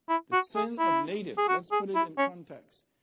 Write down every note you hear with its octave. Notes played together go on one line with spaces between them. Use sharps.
E4
F#4
G#4
E4
G#4
F#4
G#4
E4
C#4